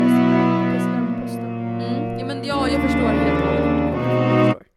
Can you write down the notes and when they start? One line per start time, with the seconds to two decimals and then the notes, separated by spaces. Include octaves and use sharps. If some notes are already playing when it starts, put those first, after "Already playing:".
Already playing: B2 F#3 B3 E4
1.06 A#2 F#3 A#3
2.51 D#2 C#3 F3 A#3 D4
3.97 B2 G#3 C4 D#4 F#4